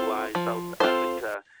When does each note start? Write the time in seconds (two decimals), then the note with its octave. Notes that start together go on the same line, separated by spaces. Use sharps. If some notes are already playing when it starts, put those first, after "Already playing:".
Already playing: C4 F4 A4 C5
0.35 F3
0.80 C4 F4 A4 C5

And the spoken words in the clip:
why South Africa